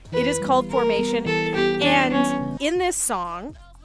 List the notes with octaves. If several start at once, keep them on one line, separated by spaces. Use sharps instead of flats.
E3 B4
G3 B3
E3 A#4
G3 B3
E3 A4
G3 B3 G4
E3 D4
G3 B3 C#4
C#3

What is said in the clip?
It is called Formation, and in this song,